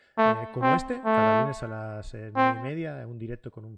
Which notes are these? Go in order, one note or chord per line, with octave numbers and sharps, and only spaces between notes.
A3
C4
A3
C4